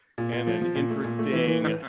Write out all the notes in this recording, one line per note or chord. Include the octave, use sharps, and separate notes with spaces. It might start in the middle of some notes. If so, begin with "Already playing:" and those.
A#2
A#2
F3
F3
A#2
A3
A#2
A3
E3
E3
E3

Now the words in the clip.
and an interesting